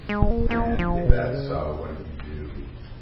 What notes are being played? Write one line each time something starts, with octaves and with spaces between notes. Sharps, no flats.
G#3
A#3
A#3
F3
B2
C#3